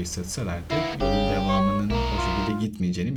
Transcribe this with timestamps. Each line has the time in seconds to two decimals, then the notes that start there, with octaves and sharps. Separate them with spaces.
0.71 A#3 B3 E4
1.00 F#1 C#3 G4
1.49 C#5
1.90 B1 A#3 E4 A#4
2.18 F4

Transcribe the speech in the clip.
hissetseler de yolun devamının o şekilde gitmeyeceğini,